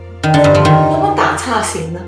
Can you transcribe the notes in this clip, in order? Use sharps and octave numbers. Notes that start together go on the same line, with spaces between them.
D#3
D3
G2
F3
D#3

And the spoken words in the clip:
那么打岔型呢？